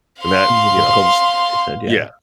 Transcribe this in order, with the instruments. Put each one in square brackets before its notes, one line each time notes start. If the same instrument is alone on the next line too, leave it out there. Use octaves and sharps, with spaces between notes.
[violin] F5 C6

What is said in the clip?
and that It was a you know difficult s- number, they said, yeah. yeah.